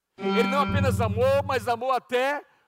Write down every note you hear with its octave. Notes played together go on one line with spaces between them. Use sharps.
G3
F#2 A2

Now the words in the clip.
Ele não apenas amou, mas amou até